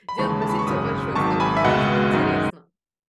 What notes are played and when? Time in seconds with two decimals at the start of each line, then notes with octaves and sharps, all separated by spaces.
0.09 B5
0.18 D#2 C#3 E3 G#3 A5 C#6
0.42 A5
0.50 B5
0.59 C#6
0.67 G#1 F#2 C#3 B5 D#6
1.15 G#1 G#2 D#3 F#3 A5 C#6
1.40 G#5 B5
1.57 E5
1.64 C#2 B2 G#3 D#5 F#5
2.13 F#2 D#3 G#3